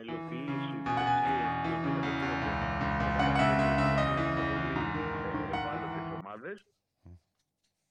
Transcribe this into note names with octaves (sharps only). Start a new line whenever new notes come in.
E3
E3
C#3
C#3
B2 G#5
F#5
B2 G#5
E2
B2
E3
C#3
E2
E2
C#2
C#2
C#2
C#2
C#3 F#5
F#5
C#2 E5
C#2 E5
C#3 E5
E2 D#5
E3
E2
E2
G#2
D#3
D#3
D#3
G#2 F#5
E3
E3